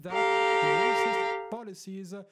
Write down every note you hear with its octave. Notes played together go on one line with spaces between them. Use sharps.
G4 A4 F5 A#5